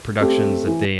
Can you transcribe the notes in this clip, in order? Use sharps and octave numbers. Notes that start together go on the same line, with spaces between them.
A3 C4 G4
E3